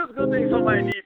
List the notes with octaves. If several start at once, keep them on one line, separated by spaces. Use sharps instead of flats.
C3 D#3 G#3 C4
D4
F4
A#2 G3